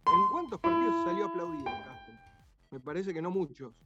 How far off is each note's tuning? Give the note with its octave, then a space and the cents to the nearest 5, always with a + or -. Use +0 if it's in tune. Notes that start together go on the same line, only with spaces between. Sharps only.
C6 -20
E4 +25
G5 +10